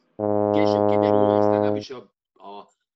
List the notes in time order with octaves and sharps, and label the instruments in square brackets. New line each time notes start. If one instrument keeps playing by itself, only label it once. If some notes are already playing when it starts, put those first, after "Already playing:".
[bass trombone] G#2